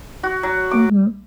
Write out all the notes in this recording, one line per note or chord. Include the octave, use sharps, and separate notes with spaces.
F#4
F#3
D6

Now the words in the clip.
Uhum.